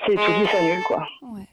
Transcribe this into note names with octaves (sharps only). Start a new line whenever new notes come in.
G#3
A4